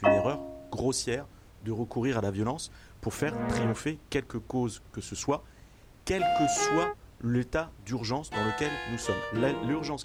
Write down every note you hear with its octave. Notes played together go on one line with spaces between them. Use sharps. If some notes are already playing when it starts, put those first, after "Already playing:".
C#4 F4 D#5 F5 A#5 C#6
A#2 G#3 A#3 B3
F5
G#4
B4 E5 F#5 A5
F4 G#5
A#4 D5
E3 G#3 F4 A#4